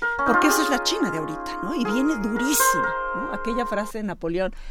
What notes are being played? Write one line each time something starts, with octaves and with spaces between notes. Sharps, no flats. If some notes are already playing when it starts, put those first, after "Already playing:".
A#4
C#4
D#4
F4
G4
G#4
G#4 A#4
A#4
C5
A#4